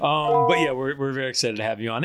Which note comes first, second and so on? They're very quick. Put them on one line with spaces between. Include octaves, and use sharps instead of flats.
F5 A#4 F#5 B5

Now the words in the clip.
Um, but yeah, we're, we're very excited to have you on.